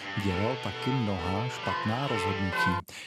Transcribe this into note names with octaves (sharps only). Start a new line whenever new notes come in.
G2
A2
B2 A4
A4
A4
G3
F3 B4
E3
D3
C3 A4
F3
G3
F3 B4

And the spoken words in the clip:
dělal taky mnoha špatná rozhodnutí.